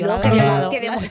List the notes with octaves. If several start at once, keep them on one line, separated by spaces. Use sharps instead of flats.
A2
A3
C#3